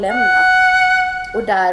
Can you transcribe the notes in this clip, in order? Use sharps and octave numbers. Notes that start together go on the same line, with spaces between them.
F#5